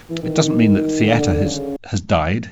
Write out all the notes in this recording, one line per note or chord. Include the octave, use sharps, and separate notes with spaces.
E3
D#3
D#3
D3
D3
D3
C#3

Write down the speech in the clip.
It doesn't mean that theatre has, has died.